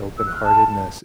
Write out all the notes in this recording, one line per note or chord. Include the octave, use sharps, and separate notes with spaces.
E6
F#6
F6
A5